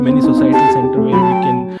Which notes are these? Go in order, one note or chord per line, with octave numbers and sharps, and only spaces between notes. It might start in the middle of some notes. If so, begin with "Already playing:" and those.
Already playing: B3
C4
D#4
D#4
G4 A5
G4
G4
A3
F#3 B5
A5
G5
A5